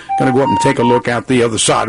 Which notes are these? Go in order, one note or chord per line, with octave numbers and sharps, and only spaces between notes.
G5
A#5
A#5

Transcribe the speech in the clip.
Going to go up and take a look at the other side.